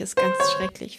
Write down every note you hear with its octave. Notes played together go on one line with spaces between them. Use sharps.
C5
C#5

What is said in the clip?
es ganz schrecklich